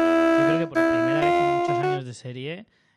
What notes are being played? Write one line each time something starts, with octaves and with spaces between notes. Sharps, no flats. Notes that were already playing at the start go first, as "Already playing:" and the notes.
Already playing: E4
E4
F4
F4
F#4